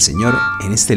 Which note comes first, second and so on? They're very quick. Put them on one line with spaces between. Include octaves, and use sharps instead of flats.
D6 C#6 A5 F6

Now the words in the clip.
Señor en este